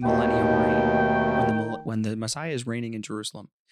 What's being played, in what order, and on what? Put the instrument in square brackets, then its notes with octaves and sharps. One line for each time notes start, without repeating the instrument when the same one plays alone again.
[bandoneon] D#2 B2 [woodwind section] D#3 A3 G5